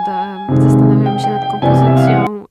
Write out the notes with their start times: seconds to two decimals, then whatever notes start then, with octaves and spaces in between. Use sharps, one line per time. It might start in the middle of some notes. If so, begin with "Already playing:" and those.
Already playing: G#5
0.48 C3 D#3 G#3
1.06 G5
1.24 G5
1.43 G5
1.62 C3 E3 G3 B3 G#5
1.87 E5
1.97 F5
2.07 F#5